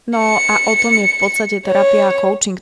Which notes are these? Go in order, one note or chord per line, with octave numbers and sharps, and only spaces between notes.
C#7
C#5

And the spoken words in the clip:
No a o tom je v podstate terapia a coaching.